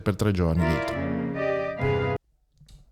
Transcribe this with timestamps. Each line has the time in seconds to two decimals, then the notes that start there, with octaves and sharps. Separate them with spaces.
0.59 E4 F4 A#4 D5 E5
0.95 F2 C#3 A#3
1.34 G4 D5 D#5
1.79 E2 G2 C3 G#4 B4 F5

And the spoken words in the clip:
per tre giorni dentro.